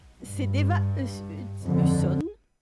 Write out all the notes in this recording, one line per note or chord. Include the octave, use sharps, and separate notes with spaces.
G2
F2 D3